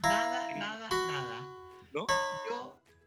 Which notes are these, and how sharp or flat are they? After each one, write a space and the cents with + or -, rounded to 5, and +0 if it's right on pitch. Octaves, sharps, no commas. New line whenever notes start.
E4 +0 F5 +0 A#5 +0
F#4 +5 B5 +35
D#4 -40 C#5 -30 B5 +0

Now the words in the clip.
Nada, nada, nada. ¿No? Yo